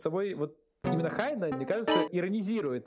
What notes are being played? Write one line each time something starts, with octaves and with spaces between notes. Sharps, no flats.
C#3 F#3 B3
C4
D#4 A4 D5 G#5 B5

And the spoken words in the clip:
собой вот именно Хайнлайн, мне кажется, иронизирует